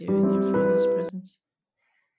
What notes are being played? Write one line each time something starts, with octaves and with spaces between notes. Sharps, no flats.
G3
C4 E4
E4 G4 B4